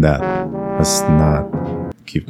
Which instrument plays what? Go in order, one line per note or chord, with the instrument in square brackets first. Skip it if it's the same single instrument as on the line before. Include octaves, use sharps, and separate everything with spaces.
[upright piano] D#2 C#3 E3 [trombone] F#3
[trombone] G3
[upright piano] F#1 E2 C#3 F3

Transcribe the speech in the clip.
that has not kept